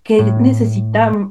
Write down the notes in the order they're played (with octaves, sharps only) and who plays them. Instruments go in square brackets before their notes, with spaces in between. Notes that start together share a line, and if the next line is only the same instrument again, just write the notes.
[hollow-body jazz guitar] A2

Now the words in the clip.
¿Qué necesitamos?